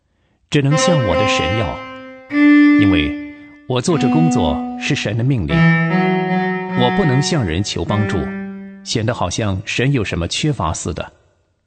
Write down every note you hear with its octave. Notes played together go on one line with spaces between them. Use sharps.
C4
C4
D4
B3
E3
F#3
F#3
F#3
G3